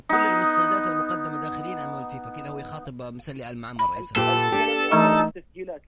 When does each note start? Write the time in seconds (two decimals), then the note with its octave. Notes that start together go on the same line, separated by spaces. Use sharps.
0.09 B3 D#4
3.79 B5
4.16 A#2 G4 A4 B4
4.52 D4 G4
4.91 E3 A3 D#4 C#6